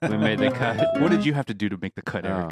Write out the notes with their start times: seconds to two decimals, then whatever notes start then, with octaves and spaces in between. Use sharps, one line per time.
0.10 D2
0.38 C4
0.50 B2
0.63 A4
0.78 E5
0.95 C#4
1.07 G#3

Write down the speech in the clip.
We made the cut. What did you have to do to make the cut, Eric?